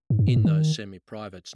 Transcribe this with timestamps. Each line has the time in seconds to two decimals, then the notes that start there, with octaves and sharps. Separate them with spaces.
0.10 G#2
0.19 G2
0.28 A#2
0.36 G#2
0.45 D#3